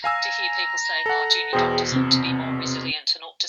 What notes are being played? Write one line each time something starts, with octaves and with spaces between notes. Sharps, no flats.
F5 G#5 A#5 E6
A4 F#5
E2 B2 G#4 C5 G5 D#6
C3 C4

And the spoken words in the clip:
to hear people saying, oh, junior doctors ought to be more resilient and ought to